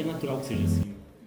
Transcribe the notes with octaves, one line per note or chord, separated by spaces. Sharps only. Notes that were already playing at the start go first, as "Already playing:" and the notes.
Already playing: B2 A3 C#4 A4 C#5
F#2 E3 G#3 B3